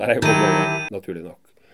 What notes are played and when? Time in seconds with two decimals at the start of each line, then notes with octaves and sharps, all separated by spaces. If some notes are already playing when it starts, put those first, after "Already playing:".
0.22 D#3 F#3 E4 G4 A5 G6 D#7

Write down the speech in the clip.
det har jeg fått mange ganger, naturlig nok.